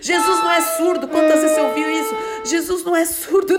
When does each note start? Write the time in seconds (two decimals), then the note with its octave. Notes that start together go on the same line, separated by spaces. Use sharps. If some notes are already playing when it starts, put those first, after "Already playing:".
0.14 A5 E6
0.66 E5
1.10 D#4 D#5
1.57 A4